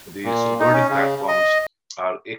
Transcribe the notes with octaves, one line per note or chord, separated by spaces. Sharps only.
A#2
D#4
C#4
C#3
D#5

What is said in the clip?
These learning platforms are